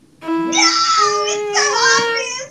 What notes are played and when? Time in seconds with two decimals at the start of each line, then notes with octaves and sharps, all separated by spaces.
0.23 E4
0.98 G#4
1.73 A#4